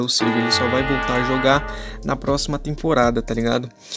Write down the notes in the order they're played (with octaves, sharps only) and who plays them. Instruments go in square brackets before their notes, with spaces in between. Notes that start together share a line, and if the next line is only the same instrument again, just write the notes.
[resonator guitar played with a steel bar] A2 [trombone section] G#3 D4